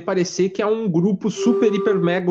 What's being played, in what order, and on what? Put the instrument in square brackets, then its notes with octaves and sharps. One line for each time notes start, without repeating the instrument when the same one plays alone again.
[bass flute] G4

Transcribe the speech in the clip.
parecer que é um grupo super, hiper, mega